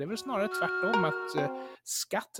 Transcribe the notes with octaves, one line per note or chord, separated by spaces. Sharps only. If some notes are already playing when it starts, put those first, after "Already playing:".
F#4
F6
A#4
C4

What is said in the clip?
Det är väl snarare tvärtom att eh, skatt